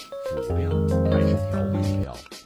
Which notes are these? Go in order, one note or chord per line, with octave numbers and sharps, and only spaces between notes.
C#5
C5
A#4
F2 G#4
D#3 G#3 A#4
F2 C5
D#5
D#3 G#3 C#5
G2
G3
G2